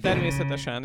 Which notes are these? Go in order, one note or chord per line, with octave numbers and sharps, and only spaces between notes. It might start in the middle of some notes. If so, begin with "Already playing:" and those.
D#3
A2
C#3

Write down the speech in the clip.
természetesen,